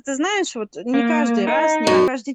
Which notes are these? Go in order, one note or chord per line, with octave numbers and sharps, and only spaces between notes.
A#3
D#4
F#2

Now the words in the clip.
ты знаешь, вот не каждый раз, не на каждый